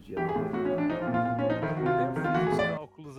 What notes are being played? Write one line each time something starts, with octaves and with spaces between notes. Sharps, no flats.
E3 G4
G#4
A2
G4
A2 F#4
C#4
E3
D4
F3 D#4
F4
A#2
F4
A#2 F4
C#4
F3
D#4
D#3 E4
C3 F#4
F4
C3
D#3
F4
E3 F#4
G#4
A2
D5